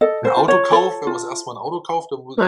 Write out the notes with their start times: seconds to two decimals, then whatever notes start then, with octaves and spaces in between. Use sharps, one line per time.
0.01 A4 D#5
0.25 C5
0.37 F4
0.48 C#5
0.72 A4
1.07 F4